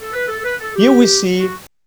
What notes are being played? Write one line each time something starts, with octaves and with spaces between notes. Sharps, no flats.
A4
B4
A4
B4
A4
G4
F#4